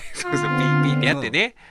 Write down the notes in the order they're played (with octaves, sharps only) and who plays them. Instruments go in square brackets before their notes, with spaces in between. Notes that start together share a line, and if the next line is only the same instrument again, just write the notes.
[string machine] D3 B3 C4 [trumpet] F4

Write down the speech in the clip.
そうですよ。ピーピーってやってね。